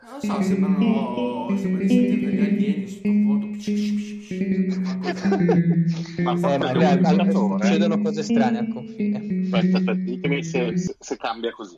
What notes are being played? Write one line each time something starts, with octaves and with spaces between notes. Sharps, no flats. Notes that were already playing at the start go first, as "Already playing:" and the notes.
G#3
G3
F#3
G3
A#3
A3
B3
G3
F#3
G3
B3
G3
G#3
G3
F#3
G#3
G3
G#3
G#3
F#3
G3
F#3
G3
F3
E3
F3
F3
F#3
F#3
G3
G3
G#3
A#3
A3
G#3
F#3
F3
F#3
E3
F3
F#3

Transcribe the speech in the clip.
Non lo so, sembrano sembra di sentire degli alieni sottofondo. Ma Eh, ma al- modificatore. succedono cose strane al confine. Aspetta, aspetta, ditemi se, se- se cambia così.